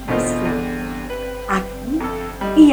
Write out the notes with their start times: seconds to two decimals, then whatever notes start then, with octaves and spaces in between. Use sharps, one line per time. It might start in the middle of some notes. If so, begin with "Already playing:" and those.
0.08 E2 B2 D3 D#4 F4 C5
0.45 E2 D3
1.10 B4
2.00 F2 A4
2.41 G3 D#4